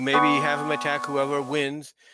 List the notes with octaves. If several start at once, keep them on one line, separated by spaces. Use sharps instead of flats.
B3 D5 G#5 C#6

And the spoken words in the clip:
maybe have him attack whoever wins